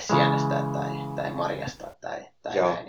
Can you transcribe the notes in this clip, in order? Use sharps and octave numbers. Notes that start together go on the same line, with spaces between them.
C#3 E3 G#3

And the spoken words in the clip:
sienestää tai, tai marjasta tai, tai näin.